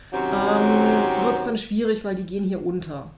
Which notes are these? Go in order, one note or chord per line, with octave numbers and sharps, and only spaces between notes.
C3 D#3 F#3 C4 C#4 G4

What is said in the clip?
Ähm, Wird es dann schwierig, weil die gehen hier unter.